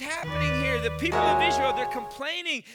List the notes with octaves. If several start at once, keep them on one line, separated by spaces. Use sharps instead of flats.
D#2 D#3 B4 D5
G#3 F#4 G#4 A#4 C#5 E5 F#5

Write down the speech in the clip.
happening here. The people of Israel, they're complaining,